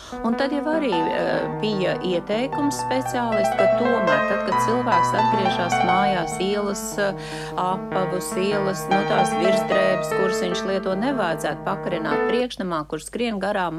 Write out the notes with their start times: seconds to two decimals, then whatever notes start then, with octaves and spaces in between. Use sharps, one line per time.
0.12 B3
0.33 B3
0.52 B3
0.73 G3
0.92 B3 A5
1.12 B3
1.33 D#3
1.52 D#3
1.72 D#3
1.92 B3
2.12 G3
2.33 D#3
2.52 B2 A5
2.72 B2
2.79 A5
2.92 B2
3.06 G5
3.12 B2
3.32 A3 E5
3.44 G5
3.52 B2 F#5
3.59 E5
3.72 A3
3.85 C5
3.92 A3
4.07 C5
4.12 A3 D#5
4.32 A3
4.52 B2 B5
4.72 B2
4.92 B2 B5
5.12 B2
5.19 A5
5.32 A3
5.45 G5
5.52 B2
5.72 A3 F#5
5.81 G5
5.89 D#3 F#5
6.12 D#3
6.32 A3
6.52 A3
6.72 A3
6.92 D#3
7.12 D#3
7.32 D#3
7.52 D#3
7.72 A3
7.92 D#3
8.12 D#3
8.32 A3
8.51 D#3
8.72 D#3
8.91 D#3 G5
9.11 A3
9.18 G5
9.32 A3
9.45 E5
9.52 D#3
9.71 D#3 D#5
9.92 D#3
10.11 A3 A4
10.31 A3
10.51 A3 G4
10.72 A3
10.92 D#3
11.11 A3
11.31 D#3
11.51 D#3
11.71 D#3
11.91 A3
12.11 B3 A4